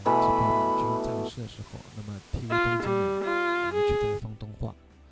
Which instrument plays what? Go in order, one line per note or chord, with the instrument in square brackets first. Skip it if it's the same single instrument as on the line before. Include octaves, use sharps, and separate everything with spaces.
[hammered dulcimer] B2 E3 A3 [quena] B5
[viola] F4
G3
F4
G#4